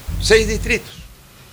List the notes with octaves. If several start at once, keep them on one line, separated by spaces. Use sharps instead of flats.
G1 E2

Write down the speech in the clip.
Seis distritos.